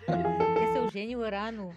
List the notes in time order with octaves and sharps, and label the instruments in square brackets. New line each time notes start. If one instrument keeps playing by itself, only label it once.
[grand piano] F2 E3 F4
G#4
A4
A4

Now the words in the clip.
Тя се оженила рано.